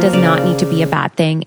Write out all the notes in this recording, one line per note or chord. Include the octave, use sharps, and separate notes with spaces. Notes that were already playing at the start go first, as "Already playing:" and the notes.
Already playing: F3 A#3
C#3 D5